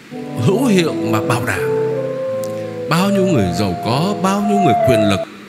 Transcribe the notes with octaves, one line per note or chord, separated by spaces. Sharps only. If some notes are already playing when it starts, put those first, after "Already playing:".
D3 G#3 B3
D4
A2 E3 G#3 B3 E4
C4
C3 E3 G#3 B3 A4
C5
A2 E3 G#3 B3
B4
B2 A3 D5
F5
A2 E3 G#3 B3
D3 A3 F5
E5